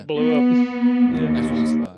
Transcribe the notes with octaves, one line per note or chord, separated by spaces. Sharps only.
B3
D#2